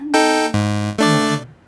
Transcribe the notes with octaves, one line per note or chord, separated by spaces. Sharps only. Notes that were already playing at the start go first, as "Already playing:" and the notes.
D#4 A4 G5
G#2
A3 D4 D5